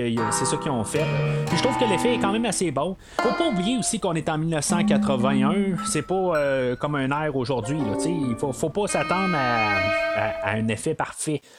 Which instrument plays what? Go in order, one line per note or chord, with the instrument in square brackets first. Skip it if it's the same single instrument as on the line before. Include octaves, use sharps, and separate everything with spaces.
[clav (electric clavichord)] C3 E3 G3 [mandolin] A#5
[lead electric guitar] D2 [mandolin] A#4 D#5 [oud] D5
[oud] B2 B3 [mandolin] D#4 A5 [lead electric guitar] E4 G5
[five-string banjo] F4
[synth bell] G#3
G#3
E6
F#6
[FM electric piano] C5 F5 A#5
C#4 F#4 G4 D5 A5 C#6
A#2 A3 D5 D6
[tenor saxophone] D#4
[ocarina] E5